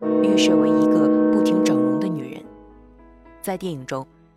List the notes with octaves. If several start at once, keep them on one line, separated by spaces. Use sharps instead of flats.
B2 D#3 A3 D#4